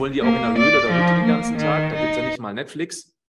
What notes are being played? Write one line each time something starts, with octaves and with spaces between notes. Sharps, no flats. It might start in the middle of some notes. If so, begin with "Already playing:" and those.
A#3
D5
F3
A#3
D#3
D#4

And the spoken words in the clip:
wollen die auch in der Höhle oder Hütte den ganzen Tag? Da gibt es ja nicht mal Netflix.